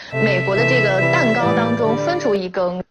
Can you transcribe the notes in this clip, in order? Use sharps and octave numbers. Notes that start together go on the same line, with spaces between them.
C3 A3 E5
C3 E3 A3 E5
C3 E3 G3 E5
A2 E3 G3 D5
D3 G3 D5